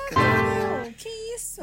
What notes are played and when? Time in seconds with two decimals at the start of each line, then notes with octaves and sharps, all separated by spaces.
0.16 F2 G#2 B2 G3 A3 G4 C6